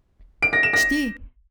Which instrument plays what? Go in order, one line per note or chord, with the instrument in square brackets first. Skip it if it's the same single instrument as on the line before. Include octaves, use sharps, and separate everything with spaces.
[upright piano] D7
A#6
E7
A#6